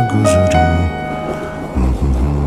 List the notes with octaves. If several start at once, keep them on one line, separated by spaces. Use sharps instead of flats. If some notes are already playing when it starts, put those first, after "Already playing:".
Already playing: D#2 F#5
C#3 G#3
D#5
D#2 F#5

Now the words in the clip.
গুজরি